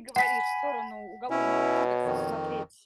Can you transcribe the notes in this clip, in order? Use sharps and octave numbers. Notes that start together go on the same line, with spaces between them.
F#5 G#5 B5 B6
B2 C#4 E4 C#5
F2 D#3